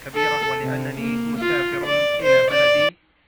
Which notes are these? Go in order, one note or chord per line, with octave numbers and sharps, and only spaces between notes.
A4
C3
A#3
F4
D5
C5
D5